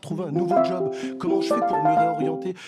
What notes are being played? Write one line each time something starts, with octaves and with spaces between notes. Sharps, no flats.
G3
C4 F4
F5
C4 E5
G4
C4
E4 G4
A3 D5
F5
D4 G4 A5
F5
A3 F5
C4 G4